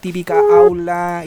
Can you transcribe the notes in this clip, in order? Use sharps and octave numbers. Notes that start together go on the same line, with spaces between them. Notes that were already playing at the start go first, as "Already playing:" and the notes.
G#4